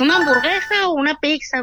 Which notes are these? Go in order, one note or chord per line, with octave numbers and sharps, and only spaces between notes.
F#6
A5
A6
F#6
A6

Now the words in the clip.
¿Una hamburguesa o una pizza?